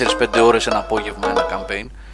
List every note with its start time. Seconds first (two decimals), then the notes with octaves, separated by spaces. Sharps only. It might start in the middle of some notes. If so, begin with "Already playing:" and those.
0.06 D#4 C5
0.33 F4 C#5 D#5
0.71 E5
0.97 G#3
1.23 A#3 C#4
1.36 B4 E5